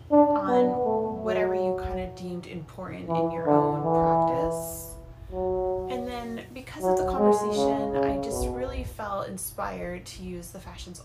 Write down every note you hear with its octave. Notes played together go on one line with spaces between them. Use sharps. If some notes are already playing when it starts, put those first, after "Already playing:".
D4
B3
A3
F#3
E3
D3
E3
F#3
F#3
G#3
C#3
C#3
B2